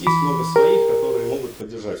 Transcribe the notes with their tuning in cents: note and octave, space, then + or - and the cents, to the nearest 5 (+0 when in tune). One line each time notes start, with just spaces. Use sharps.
E3 +0 B5 +0 D6 -30
G4 +35 A#4 +0